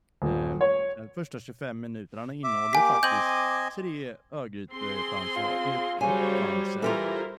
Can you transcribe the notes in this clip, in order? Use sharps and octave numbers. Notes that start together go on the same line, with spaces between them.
D#1
C#5
E5 D6
A#3 G4 G#5 B6
C4 D#5 G#5 G6 F#7
C4 G#4 C6
F4
C#3 F#3 G3 C5 C#5 G#5
E3 E4 F4 G4 A4 A#4 C5